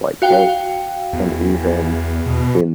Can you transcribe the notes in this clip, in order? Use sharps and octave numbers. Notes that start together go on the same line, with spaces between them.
F#4 F5 G5
E2
B2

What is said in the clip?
like Hank, and even in